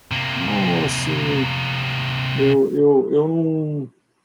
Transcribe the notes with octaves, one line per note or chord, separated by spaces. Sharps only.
C3 A#3